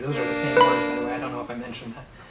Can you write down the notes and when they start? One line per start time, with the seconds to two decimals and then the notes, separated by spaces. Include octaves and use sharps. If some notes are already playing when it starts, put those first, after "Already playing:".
0.10 A#3 D4
0.57 B4 B5